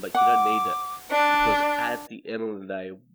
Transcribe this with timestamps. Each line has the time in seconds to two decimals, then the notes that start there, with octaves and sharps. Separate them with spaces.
0.15 F#5 D6
1.11 D4 D5 F#6